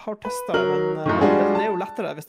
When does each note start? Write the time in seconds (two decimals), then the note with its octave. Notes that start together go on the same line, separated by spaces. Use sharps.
0.25 B4
0.54 F#3 A#4 F6 F#7
1.06 F#2 A2 D#3
1.21 G3 G#3 D4 F4 F#4 G#4
1.55 A5